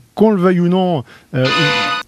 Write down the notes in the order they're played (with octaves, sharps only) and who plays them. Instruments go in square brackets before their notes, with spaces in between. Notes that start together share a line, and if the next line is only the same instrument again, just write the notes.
[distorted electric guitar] D4 F4 [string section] B4 D#6 F#6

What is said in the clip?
qu'on le veuille ou non, euh, une,